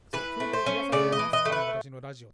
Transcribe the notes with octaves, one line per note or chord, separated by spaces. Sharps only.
E3 B4
A3
C5
C#4
C#3 D5
D#5
E3
D#5
A3
B4